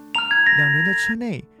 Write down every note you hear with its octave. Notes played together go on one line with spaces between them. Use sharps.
A#5 F6 F7
G#6
A#6